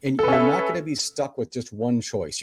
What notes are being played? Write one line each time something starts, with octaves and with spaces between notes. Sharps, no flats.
C#4 A4 B4 E5